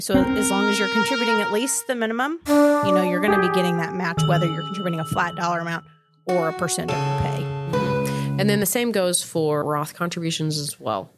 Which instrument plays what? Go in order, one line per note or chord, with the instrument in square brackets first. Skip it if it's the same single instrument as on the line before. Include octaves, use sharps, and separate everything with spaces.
[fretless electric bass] C4 [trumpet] A#4
[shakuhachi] D4
[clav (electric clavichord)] G4 G#4 G5
[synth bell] D#3 E6 F#7
[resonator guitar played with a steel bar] F#4
[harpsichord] C#3 [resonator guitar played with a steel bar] A4
[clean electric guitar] C#2 [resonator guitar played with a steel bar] B4